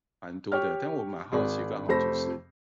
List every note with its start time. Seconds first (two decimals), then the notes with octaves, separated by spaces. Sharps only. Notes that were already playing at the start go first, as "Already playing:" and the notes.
0.52 G4 C#5 F6
1.32 G#1 G#4 D5
1.88 F2 C3 A3 C5 B5 A#6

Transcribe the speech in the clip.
蛮多的，但我蛮好奇，刚好就是